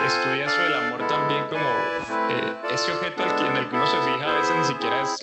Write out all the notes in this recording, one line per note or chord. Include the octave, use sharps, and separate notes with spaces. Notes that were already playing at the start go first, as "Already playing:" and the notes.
Already playing: C4 F4 A4 C5 G#5
D4 A4 D5 F5
G#3 B3 E4 A4
E4 B4 D5 G#5
A3 C4 E4 B4
F4 A4 D5
G#3 B3 D4 A4
B3 E4 A4 E5
B3 E4 G#4 C5 E5
C4 E4 G#4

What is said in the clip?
estudia eso del amor también como eh, ese objeto al que, en el que uno se fija a veces ni siquiera es